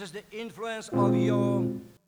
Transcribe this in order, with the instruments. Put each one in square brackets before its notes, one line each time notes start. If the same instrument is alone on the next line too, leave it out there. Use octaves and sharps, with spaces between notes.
[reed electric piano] B2 G#3 C4 F4 F#4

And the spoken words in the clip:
is the influence of your